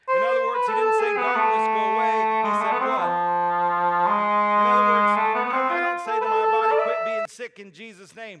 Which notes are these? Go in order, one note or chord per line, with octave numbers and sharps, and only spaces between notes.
C5
C5
B4
A4
A4
G#4
B3
A3
G#3
A3
B3
C4
F3
G#3
A3
B3
B3
C4
F4
A4
B4
A4
A4
A4
D5
E5